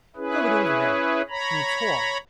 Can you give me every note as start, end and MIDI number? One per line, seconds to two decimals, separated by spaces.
0.16 1.22 61
0.16 1.22 64
0.16 1.22 68
0.16 1.22 71
1.29 2.17 73
1.29 2.17 82
1.29 2.17 83